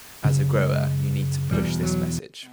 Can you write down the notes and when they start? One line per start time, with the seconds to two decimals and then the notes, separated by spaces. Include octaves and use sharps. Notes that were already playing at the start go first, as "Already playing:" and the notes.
0.24 F#2 C#3
0.55 G#3
1.51 E2 B2 G3
1.83 F#3